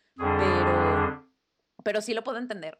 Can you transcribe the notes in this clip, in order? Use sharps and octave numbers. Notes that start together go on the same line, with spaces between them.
F2 D3 G3 D4 G#4